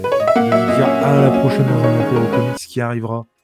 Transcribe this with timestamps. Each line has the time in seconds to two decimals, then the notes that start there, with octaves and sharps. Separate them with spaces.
0.04 B4
0.12 C#5
0.20 D#5
0.28 E5
0.36 A#3 F#5
0.52 F#3 E5
0.68 A#2 D#5
0.85 C#4
1.01 A#3
1.18 F#3
1.34 C#4
1.51 G#3
1.68 D#3
1.83 D#3 C#5
2.00 C#4
2.16 G#3 A#4
2.33 C#4 B4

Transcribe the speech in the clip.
Euh, de vous dire à la prochaine dans un apéro comics qui arrivera